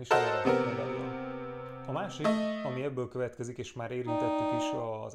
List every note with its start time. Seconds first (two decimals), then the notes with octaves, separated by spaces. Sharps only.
0.10 F#4 A4 A#4 C5 D#5 F#5
0.45 C3 B3 C4 A#4
2.24 A3 D#5
4.07 D#4 D5 G5